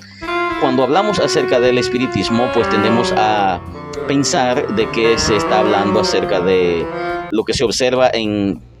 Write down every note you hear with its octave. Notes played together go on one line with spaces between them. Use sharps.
E4
F4
E4
F4
F#4
F4
C#4
G3
F#3
E3
D3
C#3
C3
B2
C3
D3
D#3
E3
F#3
G3
F#3
F3
F#3
E3
F3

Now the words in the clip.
Cuando hablamos acerca del espiritismo, pues tendemos a pensar de que se está hablando acerca de lo que se observa en